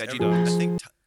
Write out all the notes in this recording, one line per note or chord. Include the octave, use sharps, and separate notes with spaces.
F3 G#4